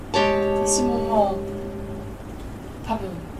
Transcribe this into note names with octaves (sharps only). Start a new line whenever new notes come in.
G#3 G4 C#5 A5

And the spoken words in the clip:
私もまあ多分